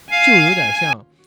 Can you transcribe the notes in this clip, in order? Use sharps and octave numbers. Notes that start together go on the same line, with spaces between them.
F5 G#5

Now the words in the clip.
就有点像